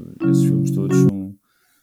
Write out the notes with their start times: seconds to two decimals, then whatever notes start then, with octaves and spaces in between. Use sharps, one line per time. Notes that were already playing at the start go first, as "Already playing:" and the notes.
0.20 C#3 F#3 C#4 E4
0.89 C#3 F#3 C#4 F#4